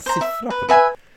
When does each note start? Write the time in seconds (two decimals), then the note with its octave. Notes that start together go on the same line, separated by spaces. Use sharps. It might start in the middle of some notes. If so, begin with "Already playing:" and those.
0.06 C5 A#5
0.21 E5
0.50 B4
0.69 B4 E5 G#5